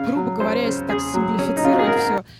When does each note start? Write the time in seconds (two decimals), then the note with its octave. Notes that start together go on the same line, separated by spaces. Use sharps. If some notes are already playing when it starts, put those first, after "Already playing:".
Already playing: C#3 F5
0.16 F#3
0.40 C#4 C5
0.65 C#3
0.90 C#3 G#4
1.14 F#3
1.39 C#4
1.57 D#4
1.63 C#3 F4
1.72 F#4
1.79 G#4
1.87 G#2 A#4